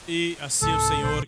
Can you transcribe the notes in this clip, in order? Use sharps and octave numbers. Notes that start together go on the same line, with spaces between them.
C2 G#2 A4
B1 C5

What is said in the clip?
e assim o Senhor